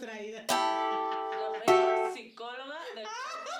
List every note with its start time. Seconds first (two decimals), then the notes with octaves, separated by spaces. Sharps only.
0.49 E4 G4 A4
1.68 F#4 G4 A4 E5